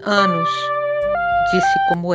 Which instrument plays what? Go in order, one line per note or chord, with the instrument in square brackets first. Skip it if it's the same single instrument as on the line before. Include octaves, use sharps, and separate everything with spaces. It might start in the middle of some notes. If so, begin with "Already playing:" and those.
[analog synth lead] D5
F5
G5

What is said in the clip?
anos, disse como